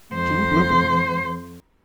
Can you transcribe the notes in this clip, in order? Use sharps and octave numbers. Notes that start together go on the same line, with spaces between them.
F2 C5